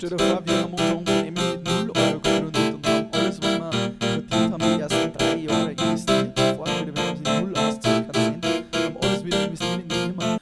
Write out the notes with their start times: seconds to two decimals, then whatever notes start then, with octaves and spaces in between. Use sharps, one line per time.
0.19 E3 G3 C4 G4
0.48 E3 G3 C4 G4
0.78 E3 G3 D4 G4
1.07 E3 G3 D4 G4
1.37 F3 C4 G4
1.66 F3 C4 G4
1.95 E3 G3 A#3 D4 G4
2.24 E3 G3 A#3 D4 G4
2.54 D3 A3 E4 G4
2.84 D3 A3 E4 G4
3.13 G3 A#3 E4
3.42 G3 A#3 E4
3.72 A#2 G3 A#3
4.01 A#2 G3 A#3
4.32 A2 F3 C4
4.60 A2 F3 C4
4.90 E3 A#3 D4 G4
5.19 E3 A#3 D4 G4
5.49 A2 F3 C4
5.78 A2 F3 C4
6.08 C3 G3 C4 E4 G4
6.37 C3 G3 C4 E4 G4
6.66 D3 F3 A#3
6.96 D3 F3 A#3
7.25 D3 A3 C4
7.55 D3 A3 C4
7.84 A#2 A3 E4 G4
8.14 A#2 A3 E4 G4
8.43 E3 A#3 F4
8.73 E3 A#3 F4
9.02 G3 A#3 D4 G4
9.31 G3 A#3 D4 G4
9.61 F3 A#3 F4
9.90 F3 A#3 F4
10.21 F3 A3